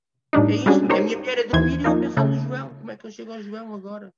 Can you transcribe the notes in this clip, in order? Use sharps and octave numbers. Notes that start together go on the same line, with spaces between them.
A2 G3 D4 D#4
G3 G#3 C#4 D4 F#4 G#4
D#4 G4 A#4 C5 C#5
D#2 E3 C5 G#6
F3 A#3 D#4 F4 A#4
C#3 A3